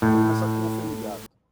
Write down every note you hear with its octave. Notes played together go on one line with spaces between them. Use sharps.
A2